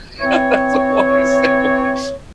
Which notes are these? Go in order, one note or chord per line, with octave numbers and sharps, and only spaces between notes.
E3 C4 C#5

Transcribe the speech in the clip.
That's a water sandwich.